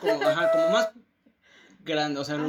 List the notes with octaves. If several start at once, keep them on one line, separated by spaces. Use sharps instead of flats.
E5
D#5
E5